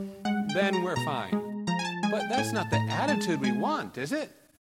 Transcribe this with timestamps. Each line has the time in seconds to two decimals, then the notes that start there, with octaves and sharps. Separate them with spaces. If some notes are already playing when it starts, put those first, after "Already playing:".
Already playing: G3
0.25 G#3 F#5
0.49 G5
0.62 G#3
0.73 A#5
0.96 B2 A#5
1.32 G#3
1.67 F3 A#5
1.79 G#5
1.85 A5
2.03 G#3 G#5
2.20 G5
2.33 G5
2.37 A2 G#5
2.56 A5
2.72 A2 A#5
2.90 A#5
3.08 G#3 A5
3.43 G#3 G#5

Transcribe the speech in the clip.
then we're fine. But that's not the attitude we want, is it?